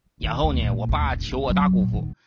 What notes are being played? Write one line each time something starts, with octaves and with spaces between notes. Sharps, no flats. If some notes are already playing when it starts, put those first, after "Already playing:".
D#3
D2
A#2
D2
F1
C#2
F#3
A#2
D#3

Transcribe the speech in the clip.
然后呢，我爸求我大姑父